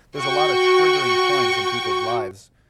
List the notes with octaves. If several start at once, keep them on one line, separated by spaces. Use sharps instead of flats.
F#4 G5 C#6